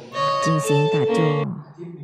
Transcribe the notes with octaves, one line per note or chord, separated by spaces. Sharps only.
C#5 D#5
A4 A5
A#3 C#4